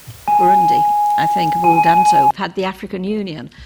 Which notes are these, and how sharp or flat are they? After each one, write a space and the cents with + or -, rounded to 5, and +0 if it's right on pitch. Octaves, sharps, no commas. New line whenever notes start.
G#5 +0
G#5 +20